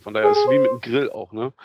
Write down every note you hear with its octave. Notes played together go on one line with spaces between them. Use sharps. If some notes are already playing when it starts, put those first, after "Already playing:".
G#4
G#4
C5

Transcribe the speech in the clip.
Von daher ist es wie mit einem Grill auch, ne?